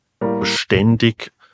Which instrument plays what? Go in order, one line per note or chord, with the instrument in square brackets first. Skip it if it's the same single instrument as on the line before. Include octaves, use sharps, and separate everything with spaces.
[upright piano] A2 G3 A#3 [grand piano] A#4